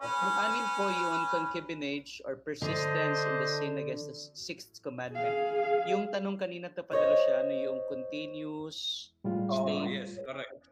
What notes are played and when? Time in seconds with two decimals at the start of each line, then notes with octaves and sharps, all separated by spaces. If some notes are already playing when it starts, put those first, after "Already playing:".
0.01 C#4 B4
2.62 D3 D4 C5 D#5
5.12 G#4 F5
6.92 C5 C#5 D#5
9.24 A2 G3 G#3 F4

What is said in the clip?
correct. Ang anim po yung concubinage or persistence in the sin against the sixth commandment. Yung tanong kanina to Padalo siya, ano yung continuous oh, state yes, correct.